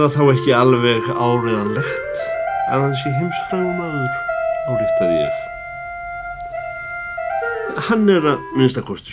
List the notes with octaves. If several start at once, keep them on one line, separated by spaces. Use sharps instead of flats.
A4
F4
F4
F4
G4
A4
A#4
C5
D5
E5
F5
G5
G5
F5
F5
F5
G5
F5
E5
F5
E5
E5
F5
F5
E5
F5
E5
G5
A#4
A4
G4
E4
E4